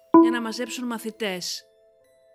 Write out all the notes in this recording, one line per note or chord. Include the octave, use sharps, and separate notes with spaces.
E4